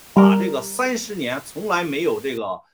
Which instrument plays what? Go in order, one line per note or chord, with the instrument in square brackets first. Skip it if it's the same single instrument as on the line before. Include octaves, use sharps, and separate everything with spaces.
[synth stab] G3 A#4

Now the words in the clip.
把这个三十年从来没有这个